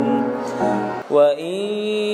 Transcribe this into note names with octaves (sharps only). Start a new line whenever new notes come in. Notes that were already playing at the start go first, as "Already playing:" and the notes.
Already playing: B2 A#3 C#4 G#4
G#3 D#4 F#4 A#4